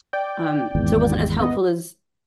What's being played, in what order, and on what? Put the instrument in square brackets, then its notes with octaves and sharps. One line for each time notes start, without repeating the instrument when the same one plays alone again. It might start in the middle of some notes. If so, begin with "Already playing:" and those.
[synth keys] D5 G5
[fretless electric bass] G#1 E2
[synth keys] B3 D#5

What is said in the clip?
Um, so it wasn't as helpful as